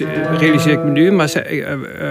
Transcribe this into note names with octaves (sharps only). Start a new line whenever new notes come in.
D#3
D#3
E3
E3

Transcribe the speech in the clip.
realiseer ik me nu. Maar